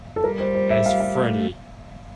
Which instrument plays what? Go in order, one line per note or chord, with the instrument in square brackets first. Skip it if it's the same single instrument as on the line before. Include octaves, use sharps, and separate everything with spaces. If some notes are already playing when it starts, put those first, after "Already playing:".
[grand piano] A4
[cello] G3 [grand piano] A#4
[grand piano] C5
C5
E5
F5
F5
[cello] A3